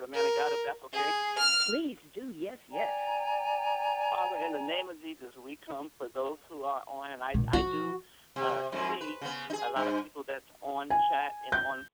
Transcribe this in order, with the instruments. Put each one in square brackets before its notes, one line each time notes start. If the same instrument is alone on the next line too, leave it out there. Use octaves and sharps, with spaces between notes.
[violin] A#4
[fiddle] G#4
F6
[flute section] D5 G5 G#5 A#5
[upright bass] A#2
[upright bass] F3 [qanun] F#4
[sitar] C3
F2 G#2 F#3
B4
C#3 B3
D#4 G#4
G2
[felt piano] G#5
G6